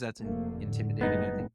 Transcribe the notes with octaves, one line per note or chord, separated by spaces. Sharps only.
F1 A3 A#3
A2 D3
F#1 G3 G#3 B3 D#4